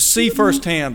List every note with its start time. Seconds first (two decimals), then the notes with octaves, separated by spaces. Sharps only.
0.17 E4
0.26 A#4
0.35 C#4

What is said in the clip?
see firsthand